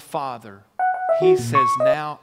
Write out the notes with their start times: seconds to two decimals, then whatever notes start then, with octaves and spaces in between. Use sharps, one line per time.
0.79 F#5
0.94 F#5
1.09 E5
1.22 F#4
1.39 A#2
1.55 C#6
1.80 D#5